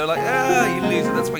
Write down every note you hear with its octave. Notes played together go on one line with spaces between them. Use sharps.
C#3 F3 G#4
G#4
C#3 F3 F#4
C4
C3 D#3 F#3 G#3
A#3
C4
C3 F#3 A#3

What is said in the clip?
were like, ah, you loser. That's why